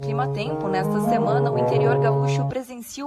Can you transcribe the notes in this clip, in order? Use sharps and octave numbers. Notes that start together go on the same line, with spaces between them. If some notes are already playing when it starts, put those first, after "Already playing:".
Already playing: C#3
D#3
G#3
A#3
D#3
C#3
B2
C#3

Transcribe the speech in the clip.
Clima Tempo, nesta semana o interior gaúcho presencia